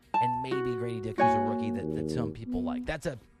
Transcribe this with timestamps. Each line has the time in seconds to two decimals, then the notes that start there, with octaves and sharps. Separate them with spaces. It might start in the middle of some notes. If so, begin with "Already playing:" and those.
0.14 A5
0.51 F#4
1.18 A#3 F#4 C#5 G#5
1.81 D#2
2.47 B3